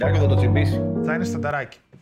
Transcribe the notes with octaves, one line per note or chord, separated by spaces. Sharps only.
G1 B4
C#5
G2
B4
E3
E5
A#3 C#5
A#3 G#4
G2